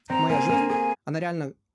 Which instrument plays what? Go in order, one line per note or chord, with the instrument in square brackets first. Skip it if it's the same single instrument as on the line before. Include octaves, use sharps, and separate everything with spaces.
[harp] C4 [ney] A#5
[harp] A#3 [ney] G#5
[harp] A#3
[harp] G#4 [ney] G#5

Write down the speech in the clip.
моя жизнь, она реально